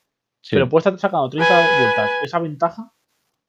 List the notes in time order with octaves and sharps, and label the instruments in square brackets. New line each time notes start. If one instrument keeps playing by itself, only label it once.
[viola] B4 G#5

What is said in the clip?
Sí. Pero puede estar sacando 30 vueltas esa ventaja